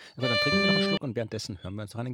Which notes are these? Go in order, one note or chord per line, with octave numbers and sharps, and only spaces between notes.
D5
G3